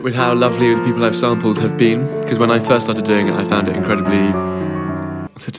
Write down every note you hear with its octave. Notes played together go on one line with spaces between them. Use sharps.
F3 C6
A#3
A#5
F3
F3
F3
D3
A3
A3
A2
A2 A5
A3
A#5
F3
F#2
F#3
D#6
F#2
F#3 D6
D#3
C#6
F#2